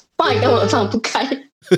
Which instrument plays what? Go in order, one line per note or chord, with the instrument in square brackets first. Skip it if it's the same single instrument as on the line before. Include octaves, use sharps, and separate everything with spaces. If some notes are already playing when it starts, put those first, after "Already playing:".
[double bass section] G#2 [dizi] G#4
[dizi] A4
G#4
A4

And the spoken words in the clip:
不然根本放不开。